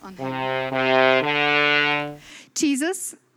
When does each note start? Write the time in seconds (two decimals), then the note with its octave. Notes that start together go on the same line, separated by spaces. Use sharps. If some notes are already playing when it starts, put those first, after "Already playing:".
0.20 C3
0.72 C3
1.22 D3